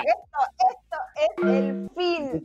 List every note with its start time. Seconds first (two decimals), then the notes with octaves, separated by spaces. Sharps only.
1.38 F4
1.42 G3
1.47 A#4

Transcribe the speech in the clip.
Esto es el fin.